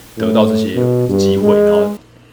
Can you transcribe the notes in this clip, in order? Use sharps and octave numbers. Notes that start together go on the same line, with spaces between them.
A2
B2
G2
G#3